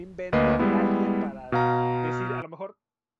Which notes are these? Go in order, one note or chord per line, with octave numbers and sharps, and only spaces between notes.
D2 A#3 B4 D#5 C7
G3 G#3 B3 E4
B2 F5 A#5